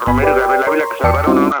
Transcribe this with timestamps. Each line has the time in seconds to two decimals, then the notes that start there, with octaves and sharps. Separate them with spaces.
0.07 G1 B3 G#5 B5
0.22 G4 B4 D5 G5
0.67 A#4 C#5 A#5 C6
1.04 E2 D5 G5 A5 C#7
1.27 G3 C4 C#4 D#4 E4 F#4